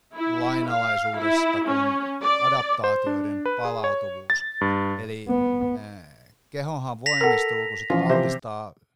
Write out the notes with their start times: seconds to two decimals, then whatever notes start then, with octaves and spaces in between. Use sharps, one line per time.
0.15 E4
0.70 F5
1.18 E4
1.67 C#4
2.23 D5
2.84 C5
3.07 D4
3.46 B4
3.65 G#4
3.84 C#5
4.30 A6
4.61 G2
5.28 B3
7.06 A#6 B6 F7
7.21 A4 A#4 F#5 A#5
7.90 E3 F3 C#4 F4
8.10 C3 G4 C5 E5